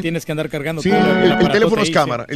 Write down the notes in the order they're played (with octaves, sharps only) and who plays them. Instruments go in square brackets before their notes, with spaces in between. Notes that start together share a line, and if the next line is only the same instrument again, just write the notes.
[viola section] F#3 F#5 [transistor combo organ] A3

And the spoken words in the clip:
tienes que andar cargando Sí, todo el, la- el aparatote teléfono es ahí, cámara, sí.